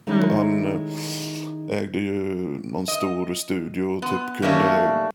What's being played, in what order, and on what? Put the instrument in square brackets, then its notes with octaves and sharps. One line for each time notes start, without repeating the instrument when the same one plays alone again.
[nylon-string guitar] D#3 G#3 A3 C#4 D#4 E4
[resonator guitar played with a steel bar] D#5
B3
D#3 G3 A3 A#3 C#4 D4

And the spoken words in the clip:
där. Han eh, ägde ju någon stor studio och typ kunde